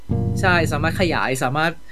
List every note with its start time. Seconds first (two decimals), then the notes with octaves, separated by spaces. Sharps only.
0.09 G1 F#2 A#2 A#3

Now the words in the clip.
ใช่สามารถขยายสามารถ